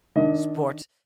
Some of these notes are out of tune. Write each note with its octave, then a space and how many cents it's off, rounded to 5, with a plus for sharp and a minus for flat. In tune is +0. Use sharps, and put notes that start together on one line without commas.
D#3 +0 D4 +0 D#5 +30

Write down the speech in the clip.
sport.